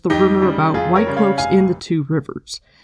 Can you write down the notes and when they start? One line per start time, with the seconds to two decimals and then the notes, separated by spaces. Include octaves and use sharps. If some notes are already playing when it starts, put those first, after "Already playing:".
0.10 F2 D#4 G4
0.42 C#3 G3
0.74 F2 F4 G#4
0.95 A#4 C#5
1.07 C#3 G3
1.16 C#5 F5
1.38 F1 F5 G#5